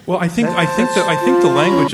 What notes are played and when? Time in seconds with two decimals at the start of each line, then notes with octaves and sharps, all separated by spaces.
0.45 C5 A5
1.21 F4
1.55 A#5 B5 C#6
1.70 C#4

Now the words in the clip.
Well, I think That- I think that's- the, I think the language